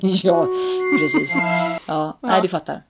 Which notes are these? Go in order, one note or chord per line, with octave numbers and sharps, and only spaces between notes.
F#4
C7
F3 E4 E5 F5